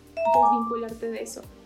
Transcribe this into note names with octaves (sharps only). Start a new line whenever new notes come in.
E5
A#5
G#5
D6